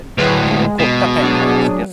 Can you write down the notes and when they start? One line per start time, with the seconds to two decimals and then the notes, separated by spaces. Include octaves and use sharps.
0.18 D2 A2 F#3 G#4 B4
0.43 G#3
0.79 B2
1.21 F#3 D4 G#4